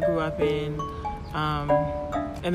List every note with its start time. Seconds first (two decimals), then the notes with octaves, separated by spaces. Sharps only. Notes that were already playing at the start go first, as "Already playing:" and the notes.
0.02 D5 E5
0.41 D4 E4 A4
0.79 C#6
1.05 G#5
1.69 C#4 D4 D5 F#5 B5
2.12 D4 E5 F5 D#6 E6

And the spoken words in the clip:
grew up in, um, and